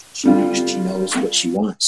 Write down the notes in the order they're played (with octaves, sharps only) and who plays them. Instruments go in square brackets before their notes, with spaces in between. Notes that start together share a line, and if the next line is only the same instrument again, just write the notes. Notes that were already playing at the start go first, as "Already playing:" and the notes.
[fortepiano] D3 G3 F4